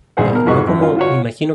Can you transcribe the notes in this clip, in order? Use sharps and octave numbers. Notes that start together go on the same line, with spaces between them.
A#1 G2 G#4 C5 F#5
B2 A#4
F2 G#2 F#4 B4 D#5 C#6
F#2
C#4 D#4 F4
F4 F#4 C#5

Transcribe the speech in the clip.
eh, no como me imagino